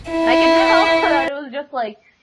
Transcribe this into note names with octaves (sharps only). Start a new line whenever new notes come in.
E4